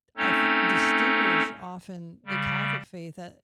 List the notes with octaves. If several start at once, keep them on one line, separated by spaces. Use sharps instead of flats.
A3 C4 C#4 D#4 A4 C#5
C#3 G3